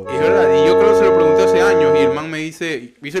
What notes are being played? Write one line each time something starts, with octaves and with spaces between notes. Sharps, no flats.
F#2 A4 C#5